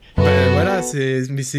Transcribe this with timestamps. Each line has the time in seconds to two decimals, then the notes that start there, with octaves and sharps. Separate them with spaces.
0.18 F#2 B3 F#4 A4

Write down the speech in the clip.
Ben voilà, c'est mais